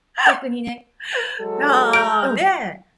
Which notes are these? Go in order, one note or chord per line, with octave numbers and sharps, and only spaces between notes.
F#3 G#3 A4
A#5 F6 G6 D7